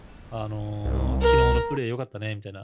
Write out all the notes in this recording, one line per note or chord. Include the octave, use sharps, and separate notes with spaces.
C2
A#4